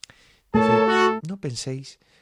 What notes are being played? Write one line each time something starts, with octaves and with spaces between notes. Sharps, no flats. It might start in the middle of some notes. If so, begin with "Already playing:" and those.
A3 A4 A#4 C#5 A5
F#4